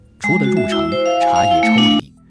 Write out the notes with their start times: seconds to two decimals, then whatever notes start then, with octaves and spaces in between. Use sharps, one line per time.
0.24 G#3
0.44 F#4
0.57 E5
0.72 E4
0.92 C5
1.06 F5
1.21 G#5
1.36 F5
1.51 E4
1.63 A3
1.78 D4